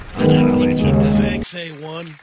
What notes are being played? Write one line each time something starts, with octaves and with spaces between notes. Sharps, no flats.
F#2 D#3 G#3 B3
D#2 C#3 G#3